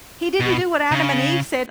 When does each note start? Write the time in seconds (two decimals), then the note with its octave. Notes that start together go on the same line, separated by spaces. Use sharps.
0.40 B2
0.91 C#3